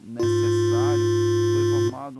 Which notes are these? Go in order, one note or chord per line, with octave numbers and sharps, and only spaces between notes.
G#2 F4